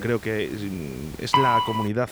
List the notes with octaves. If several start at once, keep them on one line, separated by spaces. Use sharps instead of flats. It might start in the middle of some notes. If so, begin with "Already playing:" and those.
B5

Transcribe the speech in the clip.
creo que mm, es la comunidad